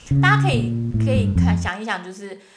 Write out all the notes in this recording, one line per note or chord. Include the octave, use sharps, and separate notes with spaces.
C#3
A#2
A2
G2
F2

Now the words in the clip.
大家可以可以看想一想，就是